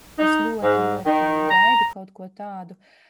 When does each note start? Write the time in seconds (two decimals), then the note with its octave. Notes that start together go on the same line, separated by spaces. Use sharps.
0.18 D#4
0.63 G#2
1.06 D#3
1.50 A#5